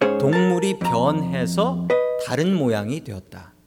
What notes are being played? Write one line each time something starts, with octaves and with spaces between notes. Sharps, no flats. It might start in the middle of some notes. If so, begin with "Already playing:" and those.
G#2 C#4 G#4 C5 C#5
A#4 A5
F2 A#5
B4 D#5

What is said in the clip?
동물이 변해서 다른 모양이 되었다.